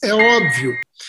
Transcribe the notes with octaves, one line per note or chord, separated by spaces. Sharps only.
A#6 C7